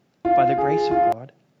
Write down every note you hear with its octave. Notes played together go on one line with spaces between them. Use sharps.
F4
G#4
F4